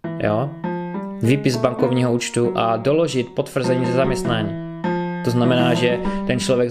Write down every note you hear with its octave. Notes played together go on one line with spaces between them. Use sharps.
E3
F3
G3
G#3
A3
B3
A#3
F#3
F3
F3
F#3
E3
F3
E3
E3
F3
F#3
G3